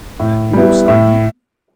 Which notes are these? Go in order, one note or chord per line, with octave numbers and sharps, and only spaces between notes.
A2
G3 B3 E4
A2 E5